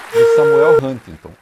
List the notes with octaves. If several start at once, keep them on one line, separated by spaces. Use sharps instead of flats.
A#4